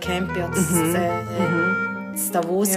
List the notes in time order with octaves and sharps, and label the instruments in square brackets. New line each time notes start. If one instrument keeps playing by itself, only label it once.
[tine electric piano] E2 [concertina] A#4
[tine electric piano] E2
[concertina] B4
[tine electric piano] B2
[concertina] A#4
[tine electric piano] G#3
[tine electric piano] A2 [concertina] A4
[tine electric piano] A2
[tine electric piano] G#3 [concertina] A4
[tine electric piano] G#3
[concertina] A4
[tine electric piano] C4 [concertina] A#4
[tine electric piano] G3
G3
G3
D#4
G#4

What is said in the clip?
Camp jetzt, äh, in Davos Ja.